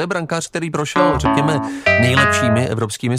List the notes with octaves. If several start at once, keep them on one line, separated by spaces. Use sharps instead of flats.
D3 D4 C#5
D2
A2 C#4
F#2 G4 D#5 E5
G#3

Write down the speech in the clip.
je brankář, který prošel, řekněme, nejlepšími evropskými